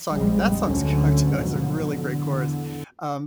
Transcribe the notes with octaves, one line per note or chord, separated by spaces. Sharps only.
F1 A#1 F2 F3 G3 G#3
D2 D3 F#3 C#4
D#2 G#2 B2 F3 F#3
E2 D3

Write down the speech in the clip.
song, that song's killer too. It's a really great chorus. Um,